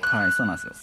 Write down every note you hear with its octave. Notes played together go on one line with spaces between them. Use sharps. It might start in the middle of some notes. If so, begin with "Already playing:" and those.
F#6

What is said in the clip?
はい、そうなんですよ。